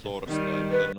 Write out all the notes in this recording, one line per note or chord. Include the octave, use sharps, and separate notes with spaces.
D#3 G3
B4